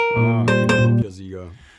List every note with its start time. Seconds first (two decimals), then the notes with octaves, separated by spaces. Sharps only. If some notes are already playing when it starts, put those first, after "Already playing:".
Already playing: A#4
0.17 A#2
0.48 G3 C5
0.69 C5
0.79 A#2